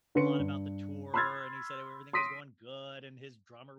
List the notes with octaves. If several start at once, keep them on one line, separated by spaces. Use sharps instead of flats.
D3 C#4 B4 C6 C#7
G2
B5 C6 E6 F6 G#6 A6
C6 D#6 A#6 B6 D7 D#7